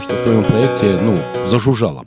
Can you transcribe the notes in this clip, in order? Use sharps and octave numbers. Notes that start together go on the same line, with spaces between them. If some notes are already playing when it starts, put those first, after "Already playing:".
Already playing: C#4
B2
F#3
C#4
B2
B2
F#3
C#4
B2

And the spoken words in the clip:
что в твоем проекте, ну, зажужжало,